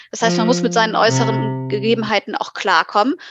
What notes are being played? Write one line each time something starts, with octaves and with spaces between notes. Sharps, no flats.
F3
C3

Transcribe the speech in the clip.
Das heißt, man muss mit seinen äußeren Gegebenheiten auch klarkommen.